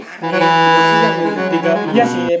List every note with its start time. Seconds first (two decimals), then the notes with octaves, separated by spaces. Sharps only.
0.23 E3
0.32 F#3
0.41 E3
1.24 G#3
1.36 F#3
1.50 E3
1.62 F#3
1.75 G#3
1.87 D#3
1.93 C#3
2.00 B2